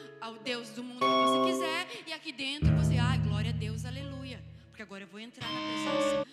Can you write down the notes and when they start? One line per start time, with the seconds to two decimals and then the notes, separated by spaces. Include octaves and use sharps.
1.01 C3 C#6
2.62 D#2 A2
5.41 C#2 D#4 C6
5.87 D4 C#5